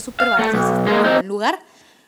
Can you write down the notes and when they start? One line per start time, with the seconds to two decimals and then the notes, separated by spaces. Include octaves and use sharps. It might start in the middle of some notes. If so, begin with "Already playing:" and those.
0.20 F5
0.39 A3
0.53 B1
0.87 G#3 A#3
1.05 C4 D#4